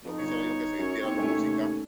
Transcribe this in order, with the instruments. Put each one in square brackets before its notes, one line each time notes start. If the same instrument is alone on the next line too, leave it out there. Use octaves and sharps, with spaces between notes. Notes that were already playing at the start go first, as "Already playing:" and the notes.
[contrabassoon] F2 [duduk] D#4
[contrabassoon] G1 [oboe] C#5
[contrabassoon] F#2
[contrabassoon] D#2 [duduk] C4
[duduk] C3 [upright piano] A3 C#4